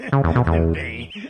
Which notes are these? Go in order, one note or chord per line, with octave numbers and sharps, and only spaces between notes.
C#3
E2
B2
E2